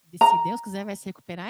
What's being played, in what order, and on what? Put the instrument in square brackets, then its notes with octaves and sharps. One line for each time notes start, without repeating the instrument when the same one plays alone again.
[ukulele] A#5